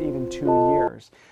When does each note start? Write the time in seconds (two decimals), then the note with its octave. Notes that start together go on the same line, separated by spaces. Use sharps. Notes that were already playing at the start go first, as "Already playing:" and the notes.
Already playing: C4 F4 C5
0.45 F4 A4 D#5 A5